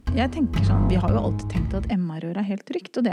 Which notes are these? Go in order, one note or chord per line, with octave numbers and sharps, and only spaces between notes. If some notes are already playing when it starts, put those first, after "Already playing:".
E2
G1 E3
G#2
A1 D2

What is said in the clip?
Jeg tenker sånn, Vi har jo alltid tenkt at MA-røret er helt trygt, og det